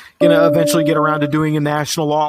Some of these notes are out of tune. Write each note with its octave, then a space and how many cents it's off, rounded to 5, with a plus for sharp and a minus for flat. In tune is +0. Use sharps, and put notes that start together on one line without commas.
D4 +0 D5 +0